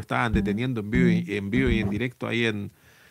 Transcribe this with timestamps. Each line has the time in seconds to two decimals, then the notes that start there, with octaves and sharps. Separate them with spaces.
0.33 G3
0.94 F3
1.56 G3
1.66 A3
1.71 G3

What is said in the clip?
estaban deteniendo en vivo en, vivo y en directo ahí en,